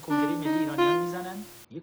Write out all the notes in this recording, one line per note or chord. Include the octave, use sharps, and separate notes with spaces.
D4
D#4
F4